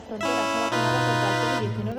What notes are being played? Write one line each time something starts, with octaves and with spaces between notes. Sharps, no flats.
C#4 E4 E5
B2 D#4 F4 B4
A2